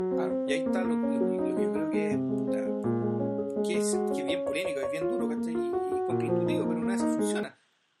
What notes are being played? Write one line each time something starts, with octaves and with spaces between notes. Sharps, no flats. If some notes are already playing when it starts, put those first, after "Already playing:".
Already playing: F#3
C4
C4
C4
A#3
A#3
C#4
F#3
D#4
G#3
D#4
G#3
C3
G#3
C4
G#3
A#2
G#3
C#4
G#4
G#3
G#3
F#4
C#4
C#5
C#5
C#5
C#5
F4
A#3
A#3
F4
F#4
F#4
A#2
F3
D#4
A#3
A#3
D#4
G#3